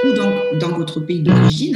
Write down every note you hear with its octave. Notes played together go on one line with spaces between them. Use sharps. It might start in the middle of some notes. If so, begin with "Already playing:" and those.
Already playing: B4
B2 F#3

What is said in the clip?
ou donc dans votre pays d'origine.